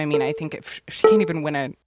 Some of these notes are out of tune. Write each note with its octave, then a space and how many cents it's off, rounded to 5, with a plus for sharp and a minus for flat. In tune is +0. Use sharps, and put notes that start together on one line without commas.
A4 +35
A4 -10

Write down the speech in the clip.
I mean, I think if she can't even win a